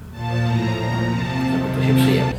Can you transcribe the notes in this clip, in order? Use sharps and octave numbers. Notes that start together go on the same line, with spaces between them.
A#2 F3 A5
A2 F3 A#5
A#2 F3
C3 F3 A5
C3 D#3
C3 F3 A5